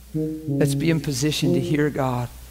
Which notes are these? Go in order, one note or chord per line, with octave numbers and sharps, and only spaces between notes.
D#3
C#3
D#3
F3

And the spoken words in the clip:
Let's be in position to hear God